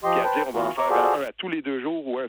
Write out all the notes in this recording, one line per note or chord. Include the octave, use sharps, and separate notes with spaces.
F3 G4 D#5 C6
B4 C5 G5 A5
E3 B3 F4 F#4
C#5 A#5 C#6 D6
F4 F#4 G#4 A4 C5 D5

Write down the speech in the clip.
puis à dire on va en faire un, à tous les deux jours ou un